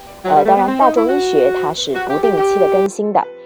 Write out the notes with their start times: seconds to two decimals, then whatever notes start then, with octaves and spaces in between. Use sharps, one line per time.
0.24 F#3
0.35 G3
0.46 A3
0.56 B3
0.67 C4
0.81 D#4
0.96 E4
1.09 F#4
1.94 F#4
2.09 G4
2.23 G4
2.38 G4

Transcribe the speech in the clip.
呃，当然，大众医学它是不定期的更新的，